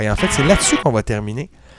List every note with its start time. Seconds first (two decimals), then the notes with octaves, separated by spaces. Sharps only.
0.19 G#3 A3
0.37 E3 G3 B3 C#4 F#4 A#4
0.50 D#3 E3 A3 C#4 F#4
0.64 A3 F#4 B4 G5